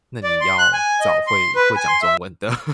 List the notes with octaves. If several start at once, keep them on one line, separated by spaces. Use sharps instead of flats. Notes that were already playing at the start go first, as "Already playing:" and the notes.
D5
C6
F#6
G#5
D#5
C6
B4
G#5
C6
E5